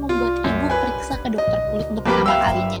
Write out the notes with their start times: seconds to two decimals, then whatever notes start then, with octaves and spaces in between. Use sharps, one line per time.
0.09 F4
0.44 F#2
0.70 B4 G#5
1.38 D#5
2.06 F2 A#3 G4 B4 B5 D6
2.26 E5 F5 G5 E6